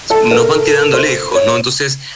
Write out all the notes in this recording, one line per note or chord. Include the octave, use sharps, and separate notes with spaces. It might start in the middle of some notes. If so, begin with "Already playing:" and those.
A4
A#4
C5
C#5